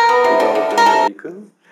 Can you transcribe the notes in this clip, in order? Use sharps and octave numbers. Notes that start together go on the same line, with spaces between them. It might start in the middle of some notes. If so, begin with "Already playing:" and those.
Already playing: A#4
B3
C3
D3
D3
D3
A#4
C3 A4